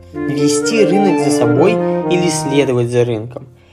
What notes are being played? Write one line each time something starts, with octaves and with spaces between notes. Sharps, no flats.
D3 F4
A4
A4
A#4
D5
C5
G5
A5
F5
D5
A#4
F3 A4
F4
D#4
D#4
D#3